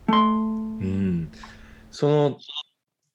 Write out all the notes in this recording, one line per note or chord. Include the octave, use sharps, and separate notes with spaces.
A3 C6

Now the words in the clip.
うん。その、